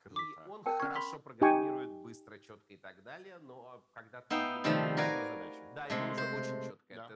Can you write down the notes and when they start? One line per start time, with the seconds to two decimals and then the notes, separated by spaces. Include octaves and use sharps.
0.16 D6 B6
0.66 A#4 G5 A5
0.80 C#4 C#6 F6 G#6
0.95 B5 C6 B6 F#7
1.42 D#4 G4 G5 G#5 C#6
4.30 B3 D#4 E5 F5 G5
4.64 C3 D#3 F3 G3 A3
4.97 F#4 A#4 B4 D5 F5 G#5
5.90 C3 G#3 A3
6.18 C5